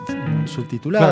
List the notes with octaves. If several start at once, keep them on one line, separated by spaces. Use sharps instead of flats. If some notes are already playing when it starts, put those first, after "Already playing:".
Already playing: B4
C#4
D#3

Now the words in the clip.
subtituladas.